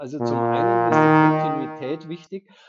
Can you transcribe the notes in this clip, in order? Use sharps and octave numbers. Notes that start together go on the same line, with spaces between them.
A#2
D#3